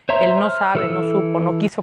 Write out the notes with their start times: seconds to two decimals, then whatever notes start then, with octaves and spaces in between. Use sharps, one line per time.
0.09 C5 C#5 E5 A#5 C6
0.43 F6
0.75 E3 A4 E6